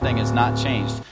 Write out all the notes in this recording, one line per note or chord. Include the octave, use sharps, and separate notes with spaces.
D1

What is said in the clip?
thing has not changed.